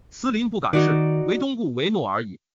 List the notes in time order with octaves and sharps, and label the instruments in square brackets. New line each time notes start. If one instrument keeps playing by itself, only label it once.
[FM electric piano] D#3 [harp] D#4 F#4 D5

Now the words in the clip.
思林不敢视，唯东顾为诺而已。